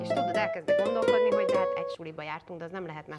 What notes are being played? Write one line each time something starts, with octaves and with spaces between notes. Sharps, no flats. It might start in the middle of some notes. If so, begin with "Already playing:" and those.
Already playing: A2 F3
E5
F5
E5
D5
B4
C5
A#4
B4
C#5
C5
C#5